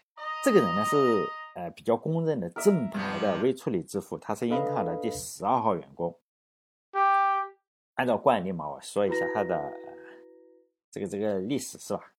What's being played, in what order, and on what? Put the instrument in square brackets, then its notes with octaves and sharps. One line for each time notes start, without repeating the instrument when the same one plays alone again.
[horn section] D#5 A#5
[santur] A#4 E5
[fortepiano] G2 [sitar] C3 F3 B3
[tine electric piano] D4 A4 B4 D#5 F5 B5
[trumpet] G4
[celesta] E4 F#4 B4 A#5 A#6